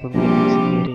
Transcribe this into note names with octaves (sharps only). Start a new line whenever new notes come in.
A#1 C3 G3 G4